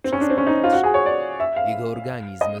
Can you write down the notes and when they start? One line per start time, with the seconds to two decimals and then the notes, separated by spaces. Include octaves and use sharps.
0.04 C4
0.12 C#4
0.21 D4
0.30 C4
0.38 C#4
0.47 D#4
0.64 F4
0.72 F#4
0.83 G#4
0.94 C#5
1.06 D5
1.40 E5
1.56 F5
2.41 D#5